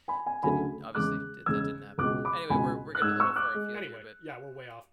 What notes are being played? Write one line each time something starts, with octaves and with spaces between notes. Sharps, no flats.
G#5 B5
G#5
D2 C#3 F#3 A3 G#5 B5
E2 C#3 G#3 D6 F#6
E2 C#3 G#3 E6 G#6
C#2 B2 G#3 D6 F#6
B5 D6
C#2 B2 G#3 G#5 B5
F#6
G#2 G#3 E6 G#6
C#6 E6
D6 F#6
G#3